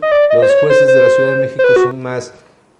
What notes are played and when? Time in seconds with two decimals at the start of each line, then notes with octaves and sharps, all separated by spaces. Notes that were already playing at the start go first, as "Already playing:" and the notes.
0.02 D#5
0.12 D5
0.30 D#5
0.42 C5
0.49 C#5
0.70 C5
0.88 C5
1.59 C5
1.64 B4
1.76 F#4